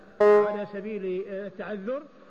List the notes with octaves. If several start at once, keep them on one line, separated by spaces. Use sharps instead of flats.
G#3